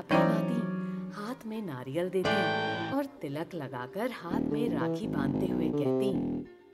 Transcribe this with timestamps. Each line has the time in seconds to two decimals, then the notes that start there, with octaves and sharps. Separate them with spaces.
0.11 E3 F#3 C#4 D#4 E4 C5 D5 G5
2.25 A2 E3 G#3 A3 D5 G5
4.30 D#1
4.51 D3
4.66 A#1
4.80 E3
5.03 G#1
5.16 G1
5.33 G#1
5.48 B1
5.73 D3
5.85 C3
6.13 E1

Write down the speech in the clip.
पहनाती, हाथ में नारियल देती और तिलक लगाकर हाथ में राखी बांधते हुए कहती,